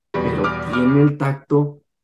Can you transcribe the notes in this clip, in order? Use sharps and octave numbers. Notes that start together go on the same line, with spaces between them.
E2 B2 G3 B3
D6 F6
D6 F6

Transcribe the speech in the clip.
pero tiene el tacto